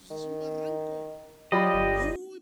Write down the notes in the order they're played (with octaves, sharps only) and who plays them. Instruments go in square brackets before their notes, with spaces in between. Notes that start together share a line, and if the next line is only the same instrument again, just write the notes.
[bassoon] D#3
[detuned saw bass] F#3 [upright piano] F4 D5 B5 [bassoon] G4 [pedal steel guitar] D#5
[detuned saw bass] G1